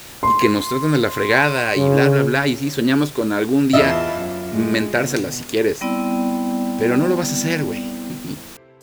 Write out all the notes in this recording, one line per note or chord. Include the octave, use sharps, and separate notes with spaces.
C6
C#3
E2 E3 F4 D#5 E5 A5
F#2
G#3
B2
G3 B3 C4 E4 D5